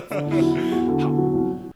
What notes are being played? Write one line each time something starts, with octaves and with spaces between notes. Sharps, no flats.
D3 D4
E2
E4
F#3
E4
E2
E2 F#4
D3
E2
F#3
C2